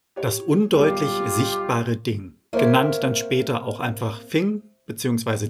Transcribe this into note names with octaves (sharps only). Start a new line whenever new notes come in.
G4 C#5
B1 G3 F4 G4
A#3 C4 C5 C#5 E5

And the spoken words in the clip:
Das undeutlich sichtbare Ding, genannt dann später auch einfach Fing bzw.